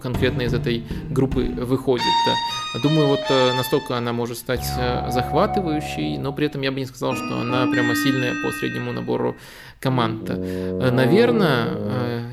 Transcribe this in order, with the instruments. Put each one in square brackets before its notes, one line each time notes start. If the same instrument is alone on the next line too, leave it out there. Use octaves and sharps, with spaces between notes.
[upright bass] D3
A3
D#3
B3
[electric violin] A#5
D#6
D#5
A5
[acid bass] C#2 [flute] F#5
[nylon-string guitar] B3 D#4 [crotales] D#6 D#7
[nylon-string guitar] D4
[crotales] G6 A#6
E7
[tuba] E3
F#2
A#2
D#3
G#2